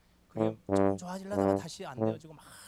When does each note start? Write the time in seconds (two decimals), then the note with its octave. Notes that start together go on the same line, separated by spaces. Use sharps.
0.36 A2
0.69 G2
1.34 G2
1.98 A2